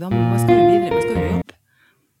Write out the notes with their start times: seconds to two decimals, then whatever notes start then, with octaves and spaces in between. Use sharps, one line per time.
0.11 A#2
0.49 F4
0.91 A#4
1.15 F2